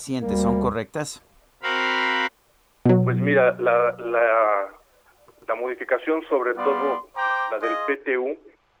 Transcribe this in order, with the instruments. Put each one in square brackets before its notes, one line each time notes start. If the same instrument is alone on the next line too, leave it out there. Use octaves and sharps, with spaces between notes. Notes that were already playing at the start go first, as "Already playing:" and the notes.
[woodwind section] D2 G3 [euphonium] A#3
[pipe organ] C4 F#4 A#4 F5 B5
[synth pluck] B2 F#3
[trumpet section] G3 B3 D5 F5 C6
C5 G5 A#5 D6
G#4 D#5 F5 C6